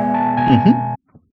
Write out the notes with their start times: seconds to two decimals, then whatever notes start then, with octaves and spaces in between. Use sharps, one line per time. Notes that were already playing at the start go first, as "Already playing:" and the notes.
Already playing: B2 G#3 B3 D5 E5 G#5
0.14 A5
0.37 B2 G#5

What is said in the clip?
Mhm.